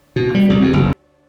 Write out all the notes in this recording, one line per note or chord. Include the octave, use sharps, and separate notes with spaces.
B2
G3
C2
E2
F#1